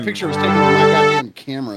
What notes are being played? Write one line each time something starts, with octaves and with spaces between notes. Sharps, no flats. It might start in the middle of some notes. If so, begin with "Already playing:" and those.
G2 D3 G3 A4